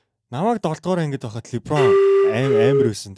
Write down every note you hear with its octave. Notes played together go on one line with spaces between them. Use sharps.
G4
G#4